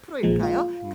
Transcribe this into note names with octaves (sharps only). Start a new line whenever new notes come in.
A#1 A#2 F3 G#3
F4